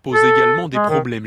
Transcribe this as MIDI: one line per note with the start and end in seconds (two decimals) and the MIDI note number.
0.14 0.60 69
0.74 0.86 56
0.89 0.99 51